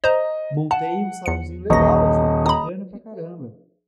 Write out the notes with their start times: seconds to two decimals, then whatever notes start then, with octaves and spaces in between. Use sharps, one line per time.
0.04 C5 D#5 A#5
0.71 F#5 A5
1.26 E2 C#7
1.70 D#1 A1 D#5 A#5 C#6 A#6
2.46 A#5 B5 D#6